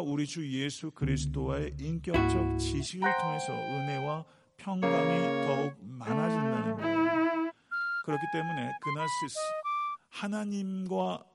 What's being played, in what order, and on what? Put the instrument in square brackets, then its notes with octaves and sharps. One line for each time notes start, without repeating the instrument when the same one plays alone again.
[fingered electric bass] C#2 D3 B3
[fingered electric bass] C#2 G#2 A#3 [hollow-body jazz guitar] E4 F#4
[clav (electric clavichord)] C5 F#5 A#5 [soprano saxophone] G5
[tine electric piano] C#3 A#3 [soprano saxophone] C#5
[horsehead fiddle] A3
E4
[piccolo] F6
G#5
C6
B5
D#5
D6